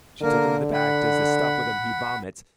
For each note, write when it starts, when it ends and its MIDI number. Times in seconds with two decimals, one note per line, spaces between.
0.22 1.76 50
0.22 0.56 58
0.22 0.56 70
0.73 2.17 78
0.73 2.17 83